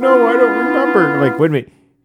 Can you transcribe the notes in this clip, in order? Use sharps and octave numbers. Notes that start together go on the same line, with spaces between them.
B3 C#4 E4 F4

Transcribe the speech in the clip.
know. I don't remember. I'm like, wait a minute.